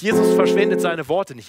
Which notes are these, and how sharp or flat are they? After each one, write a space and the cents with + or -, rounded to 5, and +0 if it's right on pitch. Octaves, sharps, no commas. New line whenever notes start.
F#3 -30 A3 -35 C4 +0